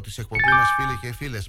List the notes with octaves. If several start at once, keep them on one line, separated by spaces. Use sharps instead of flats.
G#5 D6 G6 A6 C#7